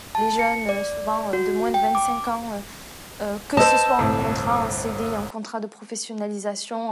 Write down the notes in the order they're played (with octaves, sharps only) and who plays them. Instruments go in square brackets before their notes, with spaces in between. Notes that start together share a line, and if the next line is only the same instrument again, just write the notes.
[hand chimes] A5
C#7
D5
F#4
G5
D6
[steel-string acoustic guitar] C5 A5 [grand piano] D#5 E6
[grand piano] G1 C2 A2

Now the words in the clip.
les jeunes, souvent de moins de 25 ans, que ce soit en contrat, en CD, en contrat de professionnalisation.